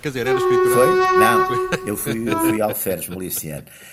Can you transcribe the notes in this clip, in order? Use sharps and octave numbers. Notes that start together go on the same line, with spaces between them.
G4
F#4
E4